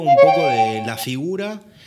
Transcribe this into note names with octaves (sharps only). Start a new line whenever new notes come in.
F5
C#5
G5